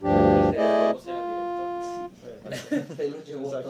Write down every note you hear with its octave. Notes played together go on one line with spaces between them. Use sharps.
D2 G2 F3 D4 G4
A3 E4 G#4 D5 D#5
F4